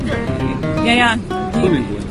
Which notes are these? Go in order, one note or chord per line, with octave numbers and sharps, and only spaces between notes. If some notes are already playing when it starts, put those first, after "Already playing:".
A#3
C3
C3
D#3
D#4
B3
F#4
D#2
D4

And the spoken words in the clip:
Ja, ja. Die, Swimmingpool?